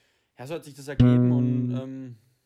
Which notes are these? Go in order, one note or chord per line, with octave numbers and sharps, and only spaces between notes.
B2